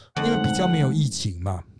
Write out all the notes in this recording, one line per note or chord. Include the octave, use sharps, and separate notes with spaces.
F2 D3 F3 G#3 A3 D#4 F#5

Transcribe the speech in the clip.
因为比较没有疫情嘛。